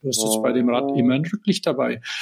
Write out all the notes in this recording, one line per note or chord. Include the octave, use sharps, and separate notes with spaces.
A2
C#3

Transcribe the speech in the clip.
Du hast jetzt bei dem Rad immer ein Rücklicht dabei.